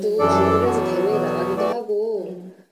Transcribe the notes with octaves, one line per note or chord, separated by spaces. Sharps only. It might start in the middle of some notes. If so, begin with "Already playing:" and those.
F#2 E3 D4 A4 D5
E2 B2 F#3 B3 F#4
E2 B2 F#3 B3 F#4
E3 A3 F#4 D5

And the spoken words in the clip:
것도 준비를 해서 대회에 나가기도 하고